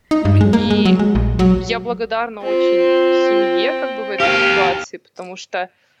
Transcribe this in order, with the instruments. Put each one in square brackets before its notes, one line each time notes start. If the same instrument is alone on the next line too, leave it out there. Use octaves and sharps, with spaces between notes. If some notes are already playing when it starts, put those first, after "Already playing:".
[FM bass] D#4
G2
G#3
A#3
G#3
F#3
G#3
A#1
F#3
[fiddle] C4 [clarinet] F4
[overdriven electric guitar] G4 A#4 [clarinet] F5